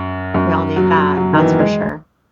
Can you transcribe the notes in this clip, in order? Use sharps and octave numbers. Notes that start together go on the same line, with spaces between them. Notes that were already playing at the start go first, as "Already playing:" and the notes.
Already playing: F#2
F#2
F#3
F#3
F#3
D#3
E3
G#3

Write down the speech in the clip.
We all need that. That's for sure.